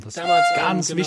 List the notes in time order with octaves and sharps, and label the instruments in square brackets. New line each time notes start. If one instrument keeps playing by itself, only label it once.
[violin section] F5